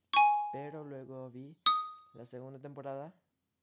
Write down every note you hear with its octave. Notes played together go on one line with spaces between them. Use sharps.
G#5 C#6
D#6